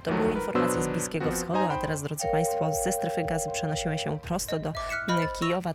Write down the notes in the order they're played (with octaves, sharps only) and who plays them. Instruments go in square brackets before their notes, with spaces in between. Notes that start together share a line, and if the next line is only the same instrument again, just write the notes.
[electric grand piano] D2 D#3 F3 F#3 A3
A#4 B4
B2 F#3 B3 D4 C5 E6
F3 B3 C4 F#4
D#4 C5 D#5 G#5 A#5
C5 G5 B5
[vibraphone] A#4 C#5 F5 G5
[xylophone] D#5
E5 D6
F6 F#6 B6 C#7 E7
C5 D#5 B5 F6
A6
C#6 E6 A#6 F7